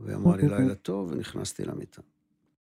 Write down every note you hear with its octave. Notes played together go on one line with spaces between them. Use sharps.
F3
D3
C3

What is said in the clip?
והיא אמרה לי לילה טוב, ונכנסתי למיטה.